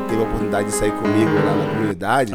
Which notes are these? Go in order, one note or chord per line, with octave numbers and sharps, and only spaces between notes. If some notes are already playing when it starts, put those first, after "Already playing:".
Already playing: G3 G#3 C4
G#4
D#4
G#3
C4
G#4
D#4
A2 G#3
E3
D#3
D3 B3
G3
A2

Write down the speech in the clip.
teve a oportunidade de sair comigo lá na comunidade.